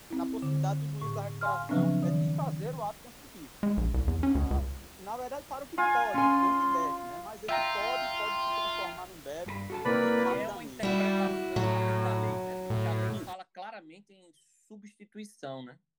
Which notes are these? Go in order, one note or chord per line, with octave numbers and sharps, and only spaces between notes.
C4 E4
D3
A2 C#6
F5 G#5 C6 F6
C#3 F3 F#3 B3 C4 D4
D#3
G#3
A#1
C2
E2
C#4
D2
C#2
F4 G#5
C#4 G#5 C6
F4 E5 G5 A#5
G2 G#4 B5
F#4 A4 A5
C3 A#3 C4 E4 B4 D5 B5
G3 E4 F#4
A2 F#3
A2